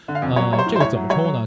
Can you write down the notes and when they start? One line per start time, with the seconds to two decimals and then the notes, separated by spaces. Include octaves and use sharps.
0.08 D3
0.15 F5
0.22 F2
0.36 F#3 C#5
0.51 F#3 C#5
0.59 C5
0.66 A2
0.76 C5
0.80 A2 C#5
0.95 F#3
1.10 F#3 C#5
1.24 F#3